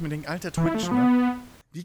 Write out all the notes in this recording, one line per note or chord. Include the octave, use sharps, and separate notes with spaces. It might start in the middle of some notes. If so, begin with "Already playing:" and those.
E3
E4
A3
F3
B3